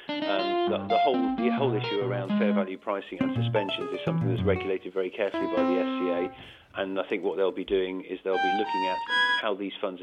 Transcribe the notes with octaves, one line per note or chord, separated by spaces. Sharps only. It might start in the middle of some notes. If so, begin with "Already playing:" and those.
D4
D#4
F4
G2
F5
C4
A#3
B2
A#4
B2
G#3
C4
A#2
A5
E5
G#4
D5
E3
A#2
F#2
F#4
E4
C4
G5
A#5
B4 G#6